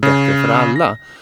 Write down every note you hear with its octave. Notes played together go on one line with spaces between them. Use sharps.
C#3
A#6